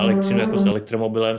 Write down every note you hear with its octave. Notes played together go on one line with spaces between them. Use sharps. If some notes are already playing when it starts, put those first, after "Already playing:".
Already playing: G3
A3
G3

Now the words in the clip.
elektřinu jako s elektromobilem,